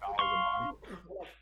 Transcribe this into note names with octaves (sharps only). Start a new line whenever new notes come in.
F5 C6 C#6